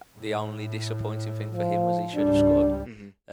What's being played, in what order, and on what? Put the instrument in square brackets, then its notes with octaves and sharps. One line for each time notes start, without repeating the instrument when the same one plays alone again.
[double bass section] A2
[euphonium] F3
[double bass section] C#2 G#2 G3 [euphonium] D4